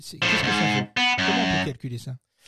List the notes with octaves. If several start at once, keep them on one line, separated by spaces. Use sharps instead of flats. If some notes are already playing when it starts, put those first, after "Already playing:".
A2 F3
C#2 G#2
B3
F#2